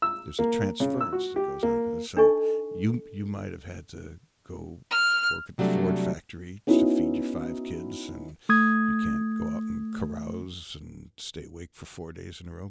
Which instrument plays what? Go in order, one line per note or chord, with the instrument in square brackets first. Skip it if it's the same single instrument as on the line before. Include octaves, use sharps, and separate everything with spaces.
[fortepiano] E6
A#3
C#3
E6
F#4
G4
A#3
[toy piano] D4 D#4 A4 D#5 G#5 C#6
[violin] F6
[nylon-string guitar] C3 F#3 G3 A3 D4
[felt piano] B3 C#4 D#4 E4 F#4
[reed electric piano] A3 D#6 G#6